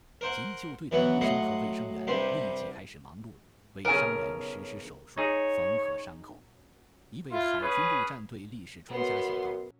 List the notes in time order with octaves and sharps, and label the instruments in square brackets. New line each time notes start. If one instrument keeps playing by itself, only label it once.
[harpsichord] A#4 C5 F#5
E3 F#3 B3 F#4
A2 F#3 D#5 F#5 C6
C2 G2 C3 G3 C6
[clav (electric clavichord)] B1 C#3 [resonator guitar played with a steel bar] A#4 G#5
[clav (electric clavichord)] D#4 G#4 [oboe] C#5
[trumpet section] E4 F4
C#4 G#4 B4 C#5
[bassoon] F#2 [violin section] B3 C6